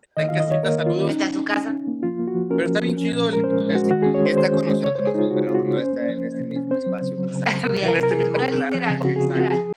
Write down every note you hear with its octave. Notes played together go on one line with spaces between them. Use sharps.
D#3 D#5
D#3 F5
D#5
D#3 C#5
A#3 A#4
D#3
F4
C#4
C#4 D#4
C#4
C#4
C#4
C#4
A#3
F3 F4
A#3
F#4
F3
C#4 A#4
F3
F3
C#4
A#2
G#3 A#4
C#4 C5
G#3
G#3 F#4
D#3 F#4
C#4 G#4
C#5
G#3 C5
D#3 C5
C#4
G#3
C#3 C#5
G#3 C5
G#4
G#3 D#4 F4
C#3 F#4
C4 F4
F#4
C#3
C#4 C5
A#3
F3
A#3
C3
C#4
C4 C5
F#3
C#3
F#3
C#3
F#3
C3 A#4
C3
A#4
C3
A#4
C3 G#4
C3
C4
C4
F3
C#3
C#3 F#4
C#3 G#4
F4
C4 F#4
F3 G#4